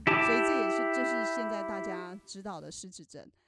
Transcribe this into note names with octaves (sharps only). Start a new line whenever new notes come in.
E4 G4 A5 D6